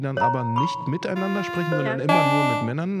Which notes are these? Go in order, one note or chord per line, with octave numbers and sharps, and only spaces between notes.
C#5 A#5
B5 C#6
F4
C5
D4 D#5 G#5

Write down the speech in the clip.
dann aber nicht miteinander sprechen, sondern Ja. immer nur mit Männern